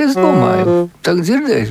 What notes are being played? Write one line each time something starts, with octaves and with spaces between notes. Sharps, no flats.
F#3
F3